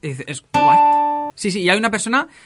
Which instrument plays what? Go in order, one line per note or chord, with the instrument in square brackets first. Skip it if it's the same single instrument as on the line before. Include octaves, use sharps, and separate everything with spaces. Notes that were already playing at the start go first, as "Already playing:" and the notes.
[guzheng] D4